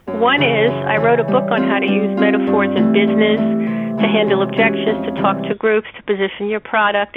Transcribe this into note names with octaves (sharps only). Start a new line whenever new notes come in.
F#2
C#3 E3
F#2
C#3 E3
G3
C4 F4
G3
C4 F4
G2
E3 A3
G2
E3 A3
C3
E3 G#3 C#4 F#4
C3
E3 G#3 C#4 F#4
F2
C3 E3 G3